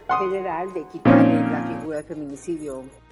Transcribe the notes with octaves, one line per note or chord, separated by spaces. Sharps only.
F#5 C6 D#6
A#2 F3 C4 C#4 D#4